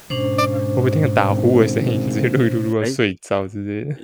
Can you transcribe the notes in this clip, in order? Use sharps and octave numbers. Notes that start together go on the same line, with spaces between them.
G#2 B2 C#4 D4 C5
G#1